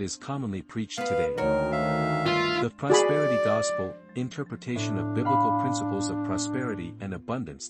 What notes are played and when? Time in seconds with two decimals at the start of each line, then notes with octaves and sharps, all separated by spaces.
0.98 B3 B4 F5
1.38 D2 D#3 F#4 A#4 C#5
1.72 E5 F5
2.26 G2 F4
2.90 F#4 G#4 D5 B5
4.75 A2 D4
5.25 F5 B5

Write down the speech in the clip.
is commonly preached today. The prosperity gospel, interpretation of biblical principles of prosperity and abundance